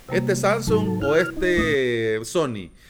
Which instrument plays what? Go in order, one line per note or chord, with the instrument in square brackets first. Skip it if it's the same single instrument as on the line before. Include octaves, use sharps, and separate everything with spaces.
[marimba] C3 G3 A#3
[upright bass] G#2 [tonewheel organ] F#3 A4
[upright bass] E4 [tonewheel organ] F6
[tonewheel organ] D#4
[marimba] A#2 D#6 [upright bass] A3 C#4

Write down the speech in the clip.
¿Este Samsung o este Sony?